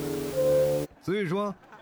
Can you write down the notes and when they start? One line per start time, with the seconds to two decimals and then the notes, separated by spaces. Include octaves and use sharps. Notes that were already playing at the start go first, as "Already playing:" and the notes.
Already playing: E2 D3
0.33 D2 D3 C5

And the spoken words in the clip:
所以说。